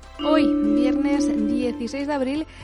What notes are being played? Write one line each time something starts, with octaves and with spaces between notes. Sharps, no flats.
D4 E4 C#5